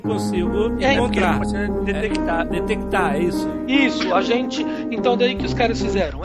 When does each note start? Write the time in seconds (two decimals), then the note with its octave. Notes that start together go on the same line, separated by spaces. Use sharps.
0.04 G#2
0.45 A#3
0.86 G#2
1.27 G#2
1.68 G3
2.10 D#4
2.50 G3
2.92 G3
3.33 D#4
3.74 D#4
4.15 C4
4.57 D#4
4.97 G3
5.39 C3
5.81 G3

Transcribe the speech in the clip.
consigo É, encontrar. Você detectar. Detectar, é isso. Isso, a gente. Então, daí que os caras fizeram?